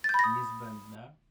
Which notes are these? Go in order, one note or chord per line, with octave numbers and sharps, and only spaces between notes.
B5 D#6 G6 A6 A#6